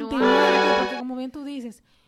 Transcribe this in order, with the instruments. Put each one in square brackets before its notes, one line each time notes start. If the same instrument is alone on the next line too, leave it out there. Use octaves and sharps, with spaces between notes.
[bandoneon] G3 [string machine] F#4 G#5 [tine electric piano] A4 [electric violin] B4 D5